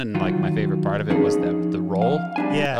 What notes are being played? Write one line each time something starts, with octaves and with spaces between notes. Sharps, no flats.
D#3 F#3 F4
F3 C#4 D#4 G#4
F5
G3 D4 G#5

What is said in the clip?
And like my favorite part of it was the the roll yeah.